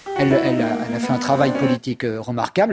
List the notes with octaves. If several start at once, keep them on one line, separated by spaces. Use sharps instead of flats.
G4
F#4
E4
D#4
A#3
A#3
A#3
B3
C4
D4
C#4
C4